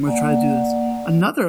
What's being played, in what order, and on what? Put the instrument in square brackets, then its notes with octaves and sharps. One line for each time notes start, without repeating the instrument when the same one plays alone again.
[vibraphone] A#3 D5 F#5 G#5